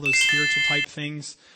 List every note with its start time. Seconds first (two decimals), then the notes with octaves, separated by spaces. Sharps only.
0.06 E7
0.13 C7
0.21 G7
0.29 A6